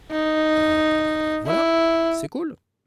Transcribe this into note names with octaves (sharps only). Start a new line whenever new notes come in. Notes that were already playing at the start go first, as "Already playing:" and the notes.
D#4
E4